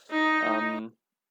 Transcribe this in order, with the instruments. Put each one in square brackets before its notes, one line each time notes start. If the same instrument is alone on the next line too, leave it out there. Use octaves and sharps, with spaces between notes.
[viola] D#4